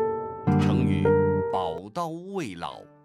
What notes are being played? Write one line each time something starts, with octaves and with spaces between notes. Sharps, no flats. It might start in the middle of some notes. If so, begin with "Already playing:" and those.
Already playing: A#3 A4
F#2 D3 G3 A#3
A#4